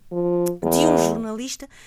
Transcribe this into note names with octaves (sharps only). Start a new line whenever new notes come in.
F3
E2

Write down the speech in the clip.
de um jornalista,